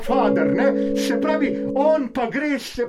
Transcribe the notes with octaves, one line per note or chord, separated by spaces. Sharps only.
G#3 C#4 A4 B4 C#5